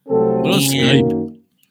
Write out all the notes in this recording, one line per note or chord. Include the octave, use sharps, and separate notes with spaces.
C2 C3 F#3 A3 C4 A4
F#2 D#3 A#3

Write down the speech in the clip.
what else? Skype.